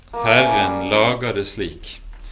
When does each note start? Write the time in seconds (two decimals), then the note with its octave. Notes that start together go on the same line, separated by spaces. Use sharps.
0.13 A#3
0.24 A3
0.36 C#4
0.47 A#3
0.58 G3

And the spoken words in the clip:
Herren lager det slik